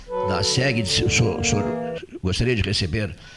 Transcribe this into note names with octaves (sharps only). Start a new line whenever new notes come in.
F#3 A4 B4
D3
D3
A#3
E3 G#4 A#4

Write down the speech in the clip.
da SEG, disse, o senhor, o senhor gostaria de receber